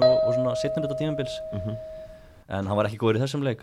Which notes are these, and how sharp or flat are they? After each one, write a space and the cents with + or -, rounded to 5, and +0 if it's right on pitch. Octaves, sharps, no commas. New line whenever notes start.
D#5 +30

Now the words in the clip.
og, og svona setnur þetta tímabils. Mm en hann var ekki góður í þessum leik.